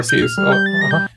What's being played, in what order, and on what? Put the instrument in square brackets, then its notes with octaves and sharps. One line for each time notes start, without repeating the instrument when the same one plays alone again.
[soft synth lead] G6
F6
[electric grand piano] G3 [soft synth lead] F6
[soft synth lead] G6
A6
A#6
G6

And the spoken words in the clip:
kész. Aha